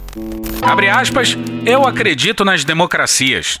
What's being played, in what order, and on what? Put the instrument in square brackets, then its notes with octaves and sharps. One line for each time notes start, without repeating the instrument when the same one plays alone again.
[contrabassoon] A2
[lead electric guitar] A#2 [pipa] C4 B5
[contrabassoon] E2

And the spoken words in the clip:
Abre aspas, eu acredito nas democracias.